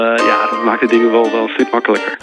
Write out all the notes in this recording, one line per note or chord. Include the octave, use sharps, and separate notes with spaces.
D#4 A4 C5 D#5
A#3
D#4 A4
D4
G4
D4 A#4